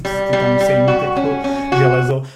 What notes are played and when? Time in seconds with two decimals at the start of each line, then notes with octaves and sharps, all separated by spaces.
0.05 G3
0.33 G3
0.61 G3
0.88 F#4
1.16 C#4
1.44 C#4
1.72 F#4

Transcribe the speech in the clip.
ty tam musí mít jako železo.